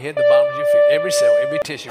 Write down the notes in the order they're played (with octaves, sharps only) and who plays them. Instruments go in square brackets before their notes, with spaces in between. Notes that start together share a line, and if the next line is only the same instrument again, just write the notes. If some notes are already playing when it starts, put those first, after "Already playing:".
[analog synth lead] D5